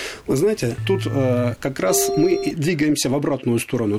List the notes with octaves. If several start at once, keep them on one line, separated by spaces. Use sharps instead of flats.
A2
G4 F5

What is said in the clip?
Вы знаете, тут э, как раз мы двигаемся в обратную сторону.